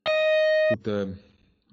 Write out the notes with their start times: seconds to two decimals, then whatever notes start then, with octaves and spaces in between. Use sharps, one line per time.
0.07 D#5